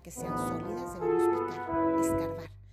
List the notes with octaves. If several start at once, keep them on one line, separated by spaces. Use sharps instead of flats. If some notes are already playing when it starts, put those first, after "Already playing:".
A1 D2 D#3 B3
D#3 F3
F4 F#4 G#4 A4
B3
F#1 E4 B4